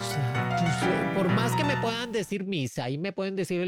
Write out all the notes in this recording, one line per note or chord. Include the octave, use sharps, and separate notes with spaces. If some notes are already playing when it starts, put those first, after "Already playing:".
Already playing: A#2 G3
F#5
B2 F#3 F#5
F5
F#5
C#3 E3 G3 G5
B2 F#3
A#5
A5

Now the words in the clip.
sea, pues eh, por más que me puedan decir misa y me pueden decir en